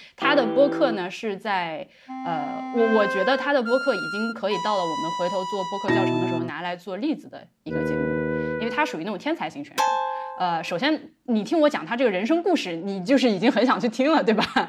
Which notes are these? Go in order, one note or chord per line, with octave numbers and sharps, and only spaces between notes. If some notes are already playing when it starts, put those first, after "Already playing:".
E3 G4
C4
C5
F6
B5
B2 E4 A5 A#6
D#2 B4
C5 G#5 A5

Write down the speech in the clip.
他的播客呢是在呃，我我觉得他的播客已经可以到了我们回头做播客教程的时候拿来做例子的一个节目，因为他属于那种天才型选手。呃，首先你听我讲他这个人生故事，你就是已经很想去听了，对吧？